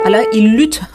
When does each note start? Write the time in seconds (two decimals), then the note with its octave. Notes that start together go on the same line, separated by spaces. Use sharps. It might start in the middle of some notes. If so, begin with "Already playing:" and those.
Already playing: A4